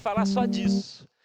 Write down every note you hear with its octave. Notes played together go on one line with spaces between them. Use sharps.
G3
A#3
G3